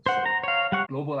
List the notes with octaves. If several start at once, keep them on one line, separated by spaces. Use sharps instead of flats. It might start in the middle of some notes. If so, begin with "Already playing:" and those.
C5 F#5
A#5
C#5 F5
G3 F#5 C#6 F#6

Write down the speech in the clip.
So global